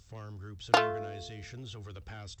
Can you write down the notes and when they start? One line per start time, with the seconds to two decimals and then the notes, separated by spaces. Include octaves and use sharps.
0.74 A3 F4